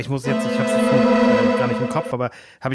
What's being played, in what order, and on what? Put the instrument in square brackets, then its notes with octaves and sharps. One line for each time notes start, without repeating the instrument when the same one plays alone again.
[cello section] A3 B3 B4 C5 E5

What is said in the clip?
Ich muss jetzt, ich habe es jetzt nur äh, gar nicht im Kopf, aber habe